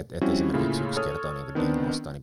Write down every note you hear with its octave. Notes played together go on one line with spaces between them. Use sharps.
F3 G3 C4 C#4 E4 F#4
A2 C#3 A#3 E4 F4
A4 C#5 C#6 D#6 F6
D#3 B3 C4 D4